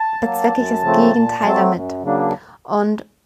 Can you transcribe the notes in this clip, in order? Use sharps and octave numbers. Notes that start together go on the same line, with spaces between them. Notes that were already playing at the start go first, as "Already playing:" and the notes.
Already playing: A5
F#3 A#3
F#2
C#3 F3 A3 C4
A#2
F#3 A3 C4
F#2
C#3 F#3 A#3 D4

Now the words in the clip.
bezwecke ich das Gegenteil damit. Und